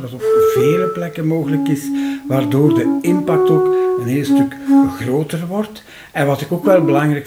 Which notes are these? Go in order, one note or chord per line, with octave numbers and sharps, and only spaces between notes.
A4
G4
A4
C#4
C#4
D4
E4
C#4
D4
F#4
C#4
C#4
D4
E4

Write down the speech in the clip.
dat op vele plekken mogelijk is, waardoor de impact ook een heel stuk groter wordt. En wat ik ook wel belangrijk